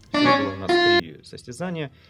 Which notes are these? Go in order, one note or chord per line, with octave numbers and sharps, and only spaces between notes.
D4
C#4
F4